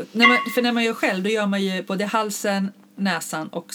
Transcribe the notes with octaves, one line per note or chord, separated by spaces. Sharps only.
C#6 B6 C7 F7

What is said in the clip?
När man, för när man gör själv då gör man ju både halsen, näsan och